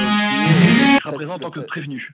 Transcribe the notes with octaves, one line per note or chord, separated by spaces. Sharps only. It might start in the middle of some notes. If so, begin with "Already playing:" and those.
Already playing: G#3
D#3
F3
G#3
A#3
C#4